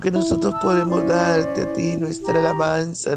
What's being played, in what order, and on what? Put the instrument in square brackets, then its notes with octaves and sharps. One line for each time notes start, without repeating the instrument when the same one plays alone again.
[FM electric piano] E4
[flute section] A5 E6
C#4 C5 D5
G4 A#5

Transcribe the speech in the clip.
que nosotros podemos darte a ti, nuestra alabanza,